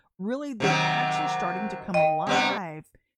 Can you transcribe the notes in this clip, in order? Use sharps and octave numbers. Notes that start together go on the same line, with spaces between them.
C3 D#3 F#3
D#5 G5
C3 G3 B3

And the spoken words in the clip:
really they're actually starting to come alive